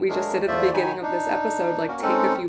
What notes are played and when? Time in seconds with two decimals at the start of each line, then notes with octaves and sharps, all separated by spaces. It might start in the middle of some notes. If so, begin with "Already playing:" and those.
0.09 F#3 G#3 A3 D4 G#4 A#4
0.48 E2 A3 F4 C5 D5 E5
0.74 D#3 F#3 D#4 G#5 B5
1.02 D4 D#4
1.88 A#3 C#4 F#4 A#4
2.02 G#3 C4 C#4 D#4 A4